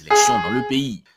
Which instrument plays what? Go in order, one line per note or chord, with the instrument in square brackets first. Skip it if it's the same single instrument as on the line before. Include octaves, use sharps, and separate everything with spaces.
[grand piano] G#4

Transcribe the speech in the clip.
élections dans le pays.